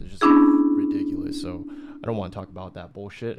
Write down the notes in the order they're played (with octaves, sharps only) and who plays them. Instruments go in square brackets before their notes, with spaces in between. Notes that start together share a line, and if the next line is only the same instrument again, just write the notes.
[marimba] B3 C#4 D4 E4 G#4